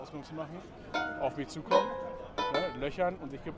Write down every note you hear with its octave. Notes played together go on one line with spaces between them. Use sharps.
D#4 F5 F#5
B4 C5 G#5 A#5
A4 B4
A4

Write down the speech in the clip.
Ausbildung zu machen, auf mich zukommen, ne? löchern und ich